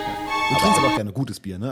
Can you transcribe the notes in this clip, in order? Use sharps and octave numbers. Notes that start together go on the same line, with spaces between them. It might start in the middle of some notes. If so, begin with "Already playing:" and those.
Already playing: D#4 G#4
A5 C#6
D#4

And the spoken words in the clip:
Ja. Du aber trinkst auch, aber auch gerne gutes Bier, ne?